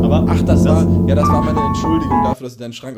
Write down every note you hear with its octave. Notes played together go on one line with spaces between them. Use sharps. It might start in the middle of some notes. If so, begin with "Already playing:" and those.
Already playing: F#1 F2 F3 A3
F#1 F2 F3 A3
D6
C#2 B2 A3 A5 C#6
A5 C#6
A5 C#6
B2 A3 G#5 B5